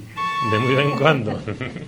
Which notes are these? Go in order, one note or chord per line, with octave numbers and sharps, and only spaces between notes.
A5 C#6